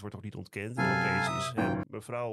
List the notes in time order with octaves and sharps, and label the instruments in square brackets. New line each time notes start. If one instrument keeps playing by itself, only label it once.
[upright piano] F#2 C3 [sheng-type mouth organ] A4 F5 G#5
[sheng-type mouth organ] E5 D#6
[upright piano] G#1 C#2 F#2 [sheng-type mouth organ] G5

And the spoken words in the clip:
wordt ook niet ontkend. En opeens is hè, mevrouw